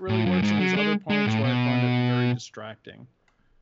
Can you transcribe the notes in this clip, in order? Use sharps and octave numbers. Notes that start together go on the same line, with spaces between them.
A2
F#2
G#2
F#3
G#3
G#3
A2
B2